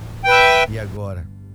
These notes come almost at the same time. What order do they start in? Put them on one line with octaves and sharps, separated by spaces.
G5 B4 E5